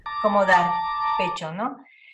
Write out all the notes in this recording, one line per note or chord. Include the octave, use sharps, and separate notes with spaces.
A5 A#5 D6